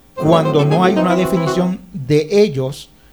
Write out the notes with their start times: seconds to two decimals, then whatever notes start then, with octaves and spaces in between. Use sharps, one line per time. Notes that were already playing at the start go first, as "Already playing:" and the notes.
0.18 A2 F#3 A3 C4 C5
0.31 C#5
0.44 C5
0.57 A4
0.70 G#4
0.83 F#4
0.95 E3 C4 D#4
1.08 E4
1.22 F#4
1.35 E4
1.47 F#4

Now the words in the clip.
cuando no hay una definición de ellos,